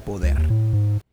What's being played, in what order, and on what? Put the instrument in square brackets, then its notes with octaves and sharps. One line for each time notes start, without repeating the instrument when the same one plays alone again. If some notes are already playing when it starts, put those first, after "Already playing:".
[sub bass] C#2
D#2
A2
G#2